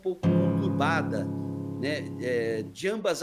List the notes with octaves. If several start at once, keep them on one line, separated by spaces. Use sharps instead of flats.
G#2 C#3 E3 F3